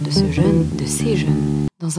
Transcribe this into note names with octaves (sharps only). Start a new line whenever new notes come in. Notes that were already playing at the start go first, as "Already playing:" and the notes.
Already playing: D3
E2 G3
D3
D2 E3
D2
D2
D2